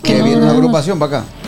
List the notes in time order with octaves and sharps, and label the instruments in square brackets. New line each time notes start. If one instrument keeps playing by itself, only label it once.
[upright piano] D#3 [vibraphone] D#4
[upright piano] D#3 [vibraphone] A#4